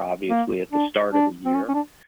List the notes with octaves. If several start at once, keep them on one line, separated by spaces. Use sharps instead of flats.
A#3
D4
D4
C4
C#4
C#4
D4